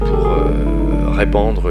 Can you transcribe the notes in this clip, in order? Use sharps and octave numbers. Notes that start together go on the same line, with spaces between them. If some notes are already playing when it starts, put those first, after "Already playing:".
C3 F3 A3 G#4 A#4
G4 A4
F#4 G#4
D4
C#3 F#3 A3
E4
D#4
C#3 F#3 A3 D4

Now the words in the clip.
pour répandre